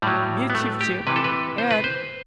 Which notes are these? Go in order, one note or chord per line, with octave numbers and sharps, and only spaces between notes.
A2 F#3 G3
B3
A3
G4
C3 E3 B4
A4
B4
C5
B4
C5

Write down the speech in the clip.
bir çiftçi eğer